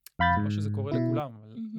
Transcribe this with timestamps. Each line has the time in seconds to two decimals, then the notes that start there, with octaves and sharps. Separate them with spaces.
0.19 F2 F5 B5 G6 A6
0.37 G#2
0.92 B2 E4